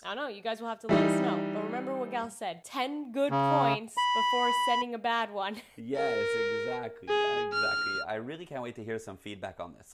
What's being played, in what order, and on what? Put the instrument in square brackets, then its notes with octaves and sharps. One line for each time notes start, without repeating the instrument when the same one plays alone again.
[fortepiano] E3 G3 D#4
[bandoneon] C#3
B5
[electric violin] A#4
G#4
F6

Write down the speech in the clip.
I don't know. You guys will have to let us know. But remember what Gal said: ten good points before sending a bad one. Yes, exactly. Exactly. I really can't wait to hear some feedback on this.